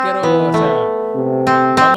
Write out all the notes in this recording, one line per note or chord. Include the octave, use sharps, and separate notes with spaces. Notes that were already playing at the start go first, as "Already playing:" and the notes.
Already playing: C4
E3 B3
A3
C3
C4
C4